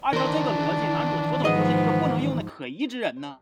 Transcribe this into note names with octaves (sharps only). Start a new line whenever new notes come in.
D#3 E3 D4 A#4 C5
G#2 F3 B3 G#4 D#5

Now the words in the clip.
按照这个逻辑，男主妥妥就是一个不能用的可疑之人呢。